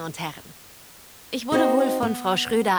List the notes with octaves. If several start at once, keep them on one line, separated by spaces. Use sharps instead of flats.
C4 D#4 F#4 D#5
B3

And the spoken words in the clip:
und Herren, ich wurde wohl von Frau Schröder